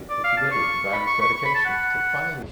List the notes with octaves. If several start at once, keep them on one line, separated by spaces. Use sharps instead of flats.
D5
F5
A5
C#6
B5
C#6
C#6
C#6
B5
A5
F#5